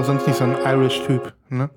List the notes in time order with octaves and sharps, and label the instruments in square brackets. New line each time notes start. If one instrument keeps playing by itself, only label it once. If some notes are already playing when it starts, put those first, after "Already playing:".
Already playing: [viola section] C4 F4 G#4 C#5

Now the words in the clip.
doch sonst nicht so ein Irish-Typ, ne?